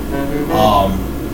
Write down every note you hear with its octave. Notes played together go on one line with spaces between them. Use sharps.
C#3
D3
E3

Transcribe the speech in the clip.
um